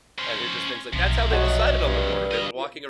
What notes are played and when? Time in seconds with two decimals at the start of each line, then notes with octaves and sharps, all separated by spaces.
0.19 C#4 C5
0.93 B1 C3 F3
1.31 F#4 C#5 D#5
1.85 G2
2.31 D#5 F5